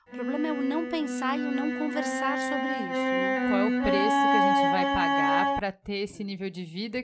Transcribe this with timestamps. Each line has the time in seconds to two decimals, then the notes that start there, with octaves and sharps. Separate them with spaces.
0.10 B3
1.02 B3
1.96 C4
2.90 C4
3.36 B3
3.83 C#4
4.77 C#4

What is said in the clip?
O problema é o não pensar e o não conversar sobre isso, né? Qual é o preço que a gente vai pagar para ter esse nível de vida